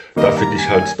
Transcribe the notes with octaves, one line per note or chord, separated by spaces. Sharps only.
D#3 G3 A#3 D#5
A#5
G#5